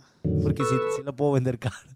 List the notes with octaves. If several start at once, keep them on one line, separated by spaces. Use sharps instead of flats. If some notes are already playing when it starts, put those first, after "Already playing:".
F2 A2 D3 D#3 F#3
A4 B4 C#6 E6